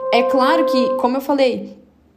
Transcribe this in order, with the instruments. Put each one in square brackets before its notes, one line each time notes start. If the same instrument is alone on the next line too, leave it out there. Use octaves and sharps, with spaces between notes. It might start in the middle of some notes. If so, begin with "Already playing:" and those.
Already playing: [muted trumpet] C5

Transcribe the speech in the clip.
É claro que, como eu falei,